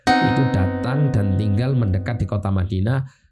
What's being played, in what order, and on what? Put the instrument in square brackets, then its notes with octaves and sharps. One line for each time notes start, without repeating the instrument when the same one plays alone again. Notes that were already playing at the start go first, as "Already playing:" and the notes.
[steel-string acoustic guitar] B3 C4 [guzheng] D#4 [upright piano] F#5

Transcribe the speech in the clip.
itu datang dan tinggal mendekat di kota Madinah.